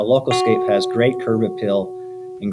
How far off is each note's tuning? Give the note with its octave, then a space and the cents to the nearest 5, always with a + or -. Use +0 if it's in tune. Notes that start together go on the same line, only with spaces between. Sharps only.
F#4 -5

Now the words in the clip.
localscape has great curb appeal and